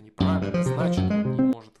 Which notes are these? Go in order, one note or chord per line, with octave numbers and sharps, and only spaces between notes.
F#2
G2
F3
C3
F3
F#2
G#3
C3
C4